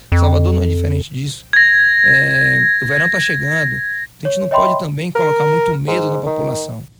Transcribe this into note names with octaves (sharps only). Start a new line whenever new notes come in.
F2
G#6 A#6
C#5
C#5 D#5 E5 G5 B5 C6
A#4
G#2
D#3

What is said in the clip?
Salvador não é diferente disso. É, o verão está chegando, então a gente não pode também colocar muito medo na população.